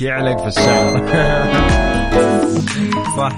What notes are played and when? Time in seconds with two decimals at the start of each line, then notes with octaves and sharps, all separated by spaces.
0.16 F2 A3
0.56 G#1 E3 F#3 C#4 D#4 G#4 E5 C7
1.07 C#2 G3 A3 G#5
1.53 C3 F#3 A#3 E4
2.12 A3 D4 E4 F#4 B4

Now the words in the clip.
يعلق في الشعر. صح